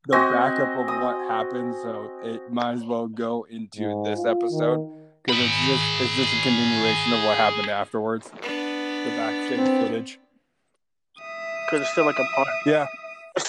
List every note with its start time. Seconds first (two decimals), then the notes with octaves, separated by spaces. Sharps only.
0.12 C4 F#4 D#5 G#5
0.88 D#6
3.76 G#2
4.16 F4
4.51 D#3
5.29 G#4 B5
8.42 B3 D4
9.53 C4
11.21 E5 D#6